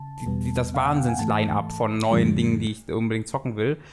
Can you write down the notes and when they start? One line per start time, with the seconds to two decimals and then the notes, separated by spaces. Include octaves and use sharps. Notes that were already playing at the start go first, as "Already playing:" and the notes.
Already playing: C#3 A5
0.26 E2 B2 G3 B3
0.75 F5
0.85 F#5
0.96 G5
1.08 G#5
1.18 G#2 E3 A3 A5
2.11 F#2 D3 F3 G#3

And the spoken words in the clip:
die, die, das Wahnsinns-Line-Up von neuen Dingen, die ich unbedingt zocken will.